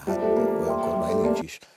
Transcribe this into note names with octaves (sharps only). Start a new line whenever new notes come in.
G3 F4 C5 E5 A5
A3
A#3
A#4 E5 G5 C6
G3
A3
A#3 G4 A#4 D5 A5